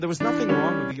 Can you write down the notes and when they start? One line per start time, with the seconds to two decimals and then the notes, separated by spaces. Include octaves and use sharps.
0.20 E3 D4
0.49 G3 C#4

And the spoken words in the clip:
there was nothing wrong with the